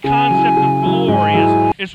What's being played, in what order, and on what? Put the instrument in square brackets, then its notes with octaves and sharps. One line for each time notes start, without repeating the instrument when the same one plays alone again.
[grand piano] C#3 [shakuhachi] G#5
[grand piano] F#3 E4
C#3
F#3 E4
[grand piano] G#2 [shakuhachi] G#5
[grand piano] F#3 E4 G#4